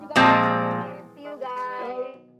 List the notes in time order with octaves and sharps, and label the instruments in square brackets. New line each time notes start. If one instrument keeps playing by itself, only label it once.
[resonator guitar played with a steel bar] A#2 F3 G#3 C4